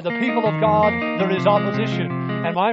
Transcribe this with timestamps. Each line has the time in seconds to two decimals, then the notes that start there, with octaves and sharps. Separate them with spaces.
0.10 A#3
0.28 D#4
0.46 D#3
0.64 F2
0.83 A#3
1.02 D#4
1.20 F3
1.37 C3
1.56 G#3
1.74 C3
1.92 F3
2.10 C3
2.29 G#3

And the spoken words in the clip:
the people of God, there is opposition. And my